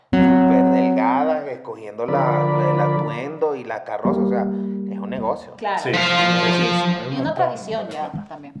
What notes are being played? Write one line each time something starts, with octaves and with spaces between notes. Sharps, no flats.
F#3 C4
D3 F3 A#4 D5 B5
G3 A#3
F3 F5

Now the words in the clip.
súper delgadas, escogiendo la, la- el atuendo y la carroza. O sea, es un negocio. Claro. Sí, Sí, sí, Y una tradición ya también.